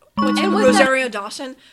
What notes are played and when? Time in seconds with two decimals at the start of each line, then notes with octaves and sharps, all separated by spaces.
0.17 G#3 D#4 C#6
0.68 G#3 D#4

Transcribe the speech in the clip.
what's and with that- Rosario Dawson?